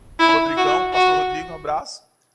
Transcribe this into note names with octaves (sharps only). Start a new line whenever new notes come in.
E4
F#4
F#4